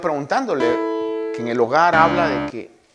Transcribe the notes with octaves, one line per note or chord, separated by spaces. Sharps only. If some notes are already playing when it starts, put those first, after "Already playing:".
E4 A4
C#2 D4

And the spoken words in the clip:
preguntándole en el hogar habla de que